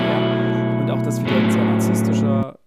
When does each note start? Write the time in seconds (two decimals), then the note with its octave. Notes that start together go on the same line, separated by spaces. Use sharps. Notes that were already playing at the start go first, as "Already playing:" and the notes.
Already playing: B2 F#3 A3 E4
1.25 A2 F#3 A3 C#4